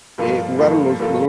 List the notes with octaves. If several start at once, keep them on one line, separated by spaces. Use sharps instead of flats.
G2 F3 A#3 F4 A4
G2 F3 A#3 F4 A4
G2 F3 A#3 F4 A4